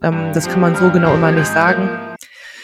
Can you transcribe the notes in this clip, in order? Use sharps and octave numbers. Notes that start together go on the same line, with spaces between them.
G2
F3 C4 G4
G2 F6
F3 C4 G4
G#6
G#2 G6
F3 A#3 E4